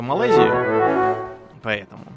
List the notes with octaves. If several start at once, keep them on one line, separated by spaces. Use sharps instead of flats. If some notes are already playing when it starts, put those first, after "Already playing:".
B2
E2 A4
F#4
B2 B4
C#5
A2 B4
A4
E3 F#4
C#4
A2 F#4